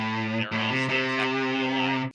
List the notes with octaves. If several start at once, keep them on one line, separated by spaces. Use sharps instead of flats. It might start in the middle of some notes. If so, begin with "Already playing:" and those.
Already playing: A2
A2
C3
C3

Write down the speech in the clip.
They're all still technically alive at